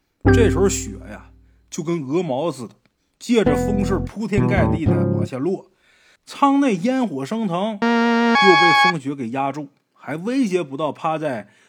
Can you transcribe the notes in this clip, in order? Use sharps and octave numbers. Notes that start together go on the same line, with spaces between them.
A#1 G2 C4 G4 G6
F1 B3
B2 E3
D#2 A2 G3
G#2 C#3 F3 F#3
A#3
G#5 C#6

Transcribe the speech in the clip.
这时候雪呀，就跟鹅毛似的，借着风势铺天盖地的往下落。仓内烟火升腾。又被风雪给压住，还威胁不到趴在